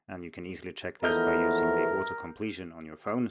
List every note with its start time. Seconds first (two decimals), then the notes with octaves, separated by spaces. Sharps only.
1.03 E2 F3 A3 B3 A#4 D#5 F6 G6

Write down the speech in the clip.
And you can easily check this by using the auto completion on your phone.